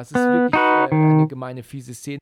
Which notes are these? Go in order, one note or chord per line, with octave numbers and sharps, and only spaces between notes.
B3
D#4 F#4 B4
D#3